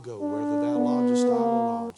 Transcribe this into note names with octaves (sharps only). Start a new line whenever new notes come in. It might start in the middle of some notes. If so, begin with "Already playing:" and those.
D4
B3
A#3